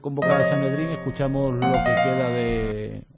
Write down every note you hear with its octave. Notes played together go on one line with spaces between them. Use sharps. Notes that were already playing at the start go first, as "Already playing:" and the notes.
C3 F3 D#5
C#5
D#5
A#2 F3 F#5
F5
D#5
F5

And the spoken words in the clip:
convocar al Sanedrín, escuchamos lo que queda de